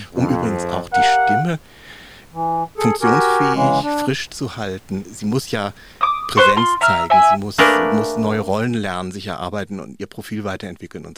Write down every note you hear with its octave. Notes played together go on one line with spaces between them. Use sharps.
F2
G4 A#4 F5 F#5
E3
G#4 A4
F#4 G4 A#4 G#5
C#3 E3 G#3
D4
D6 D#6
B4 C5 C6 C#6
F4 C6
E5 A#5 E6 F6
E5 G#5
A3 A#3 D4 G#4 A#4 B4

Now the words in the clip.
um übrigens auch die Stimme funktionsfähig, frisch zu halten. Sie muss ja Präsenz zeigen, sie muss, muss neue Rollen lernen, sich erarbeiten und ihr Profil weiterentwickeln und